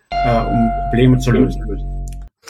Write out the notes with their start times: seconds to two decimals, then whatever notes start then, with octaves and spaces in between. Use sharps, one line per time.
0.12 F#1 F5